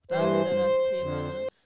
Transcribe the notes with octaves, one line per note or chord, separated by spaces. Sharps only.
G2 E3 C5
F2 D3